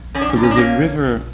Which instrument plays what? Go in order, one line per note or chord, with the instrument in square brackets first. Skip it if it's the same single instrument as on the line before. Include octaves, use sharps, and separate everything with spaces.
[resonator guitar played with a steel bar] F#2 C#4
D4
C#4
F#2 D4
C#4
D4
A#2 A#3 C#4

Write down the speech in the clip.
So there's a river